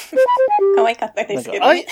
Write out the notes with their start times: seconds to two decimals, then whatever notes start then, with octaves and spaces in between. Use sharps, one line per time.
0.16 C5
0.27 B5
0.38 C5
0.49 G#5
0.60 G4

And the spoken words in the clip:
可愛かったですけどね。